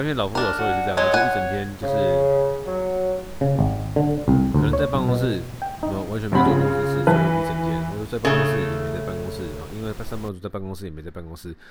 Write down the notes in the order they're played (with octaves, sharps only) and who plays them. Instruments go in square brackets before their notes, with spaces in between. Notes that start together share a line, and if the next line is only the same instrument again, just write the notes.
[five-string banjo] D4 A#4
[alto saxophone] F#4
[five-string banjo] F#3 G#3 [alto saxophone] C#5
[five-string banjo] F#5 G#5
[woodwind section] C#3
F#3
[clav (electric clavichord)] C#3
G#1
D3
C2
D2
C#5
B1
B2
G5
D#4
[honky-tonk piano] F1 G2 C4 F#5 B5
C#3 F4
E3 B4
[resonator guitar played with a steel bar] C#3 A3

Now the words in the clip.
因为老夫有时候也是这样的，这一整天就是可能在办公室没有完全没做公司事，做一整天，或者在办公室也没在办公室啊，因为上班族在办公室也没在办公室。